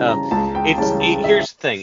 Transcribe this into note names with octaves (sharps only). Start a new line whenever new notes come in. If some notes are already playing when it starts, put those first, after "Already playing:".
Already playing: C#3 E3 G3 C#4 G5 A5
A#5
C#2 A5
G5
C#3 E3 G3 C#4 A5
A5
E5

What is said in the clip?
Um, it's it, here's the thing.